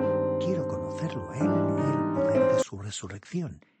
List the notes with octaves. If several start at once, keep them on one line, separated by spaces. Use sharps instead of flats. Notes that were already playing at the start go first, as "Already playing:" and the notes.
Already playing: G2 D#3 G#3 C4
G#2 E3 G3 D4
D#4
C#4
C4